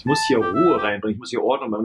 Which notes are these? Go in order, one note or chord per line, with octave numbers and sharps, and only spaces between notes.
A5
G4
E5
G4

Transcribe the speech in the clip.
ich muss hier Ruhe reinbringen, ich muss hier Ordnung bringen.